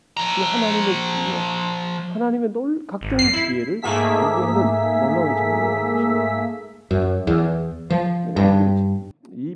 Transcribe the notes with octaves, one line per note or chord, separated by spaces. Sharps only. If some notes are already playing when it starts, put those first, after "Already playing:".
F3 A#5
G#1
F#2 C7
E4
G#2 A3 A#3 G#4 E5 B6
F#2
E2
F3
G2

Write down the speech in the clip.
이 하나님의 지혜, 하나님의 놀 각종 지혜를 알게 하는 놀라운 장면이라는 것이에요. 네, 여러분들이 이